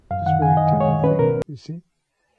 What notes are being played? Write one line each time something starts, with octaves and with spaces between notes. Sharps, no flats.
F#2 F5
D#3 F#5
D#3 G#5
D#3 D#5
G#3
C#5
D#3
C#4 B4
B2 A#4